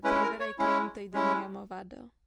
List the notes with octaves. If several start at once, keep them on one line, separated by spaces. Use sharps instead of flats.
G#3 C#4 E4 B4
A#4
C#5
G#3 C#4 E4
G#3 C#4 E4